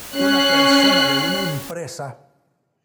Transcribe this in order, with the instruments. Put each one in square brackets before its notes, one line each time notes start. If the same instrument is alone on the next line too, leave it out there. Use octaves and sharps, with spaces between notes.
[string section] C#4 F#6 C7